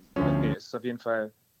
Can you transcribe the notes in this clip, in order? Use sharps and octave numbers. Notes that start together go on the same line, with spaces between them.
D2 D3 F3 C#4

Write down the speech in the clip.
äh, nee, es ist auf jeden Fall